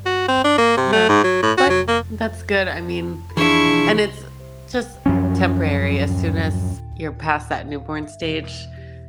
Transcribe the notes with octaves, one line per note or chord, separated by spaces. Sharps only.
F#4
C4
D4
A#3
C3
A3
G#2
F#3
A2
F#4
F#3
A#3
E3 F3 D4 E4 G#4 C#6
F#2 F3 C#4